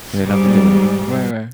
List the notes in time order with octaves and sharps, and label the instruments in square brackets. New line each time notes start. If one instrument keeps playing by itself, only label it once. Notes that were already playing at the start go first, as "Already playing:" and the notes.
[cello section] G#2 G3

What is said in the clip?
L'inviter, ouais. Ouais, ouais.